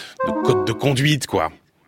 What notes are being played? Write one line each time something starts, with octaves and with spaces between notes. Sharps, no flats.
C5
A3
D#4
F#4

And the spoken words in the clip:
de code de conduite, quoi.